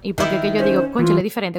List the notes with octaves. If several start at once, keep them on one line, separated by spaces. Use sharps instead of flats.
D#3 E4
C#4 C5
E3 F4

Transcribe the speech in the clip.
Y por qué que yo digo, conchale, es diferente.